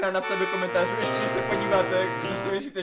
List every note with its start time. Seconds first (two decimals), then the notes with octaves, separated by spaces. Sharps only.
0.22 F#4 A4 D6
0.64 A#2 A#4
1.01 C3 C4 D#5
1.51 E4
2.24 G3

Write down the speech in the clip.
nám napsat do komentářů, ještě než se podíváte, kdo si myslíte,